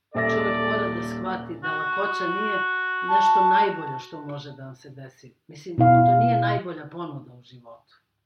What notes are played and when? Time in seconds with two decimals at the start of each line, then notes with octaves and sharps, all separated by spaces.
0.15 D#1 A4 D5 E5 A#6
1.64 F#4
3.09 A5
5.78 B2 E4 F5